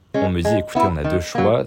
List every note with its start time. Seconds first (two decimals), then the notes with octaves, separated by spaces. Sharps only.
0.14 G#3 C#4
0.45 G#3
0.75 B3 E4
1.04 D#3
1.35 F#3 A#3